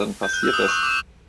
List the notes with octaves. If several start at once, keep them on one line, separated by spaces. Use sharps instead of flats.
G6
F#6
E6
D#6
C#6
D6